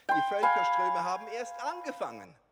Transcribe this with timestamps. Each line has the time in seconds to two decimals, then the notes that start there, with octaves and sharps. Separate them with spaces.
0.09 G5 C6
0.43 F5 G#5 B5